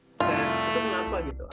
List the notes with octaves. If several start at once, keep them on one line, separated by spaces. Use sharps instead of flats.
C2 F2 A3 F4